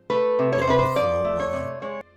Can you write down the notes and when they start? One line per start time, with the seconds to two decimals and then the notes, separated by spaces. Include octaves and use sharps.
0.10 A3 B4
0.39 C3
0.52 C#5
0.61 C5
0.67 C3 B4
0.79 C5
0.96 F3 D5
1.24 A3
1.39 C#5
1.53 C3
1.82 G#3 C#5